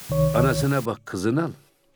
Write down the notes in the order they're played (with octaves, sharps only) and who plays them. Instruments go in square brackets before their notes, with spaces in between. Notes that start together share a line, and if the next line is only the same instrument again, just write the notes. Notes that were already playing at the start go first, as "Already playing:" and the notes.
[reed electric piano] C2 D#3 C#5